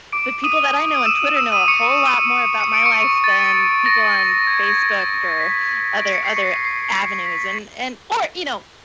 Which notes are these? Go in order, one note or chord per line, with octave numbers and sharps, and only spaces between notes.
D6 D7
D#6 D#7
E6 E7
E6 E7
D#6 D#7
C#6 C#7
C#7
D7
C#6 C#7
A6
A#6
G#6
A#6
A#6
B6
D7
C#7
C7
C#6 C#7
C7
B6